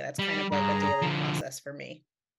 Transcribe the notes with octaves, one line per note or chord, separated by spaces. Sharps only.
G3
G2 G#4 A#5
D3 F3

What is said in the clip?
That's kind of like a daily process for me.